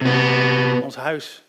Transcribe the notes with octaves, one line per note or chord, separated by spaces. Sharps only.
C3 B3